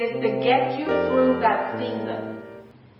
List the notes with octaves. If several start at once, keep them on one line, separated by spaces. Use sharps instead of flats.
C3
F2 G4 A#4 D5
A2